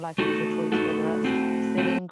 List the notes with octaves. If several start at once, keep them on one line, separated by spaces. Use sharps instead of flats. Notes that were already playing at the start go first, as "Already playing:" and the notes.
A3 D#4 F#4 A4
A3 D#4 F#4 A4
A3 C4 F#4
A3 C4 F#4